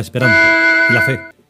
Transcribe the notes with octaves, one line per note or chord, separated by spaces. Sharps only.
E4 F#6 C7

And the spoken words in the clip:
esperanza y la fe,